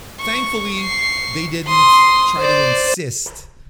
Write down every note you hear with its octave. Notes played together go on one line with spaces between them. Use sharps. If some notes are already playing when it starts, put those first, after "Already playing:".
C#6
C#6 C7
C6 D#6
C5 D5